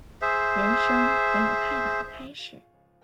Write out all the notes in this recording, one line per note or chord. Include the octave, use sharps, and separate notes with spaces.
G#4 C5 E5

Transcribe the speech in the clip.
：“人生没有太晚的开始。”